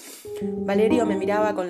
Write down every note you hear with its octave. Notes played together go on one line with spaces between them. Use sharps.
G#4
G3
G3
G3
D#4
G3
D#4
D#4